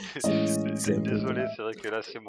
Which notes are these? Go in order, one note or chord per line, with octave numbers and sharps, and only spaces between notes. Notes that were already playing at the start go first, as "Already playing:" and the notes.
A2 E3 G#3 C#4 D#5
A2 E3 G#3 C#4
E5